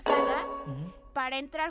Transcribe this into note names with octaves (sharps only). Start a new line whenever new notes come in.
C#4 B4 C#5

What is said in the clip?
saga para entrar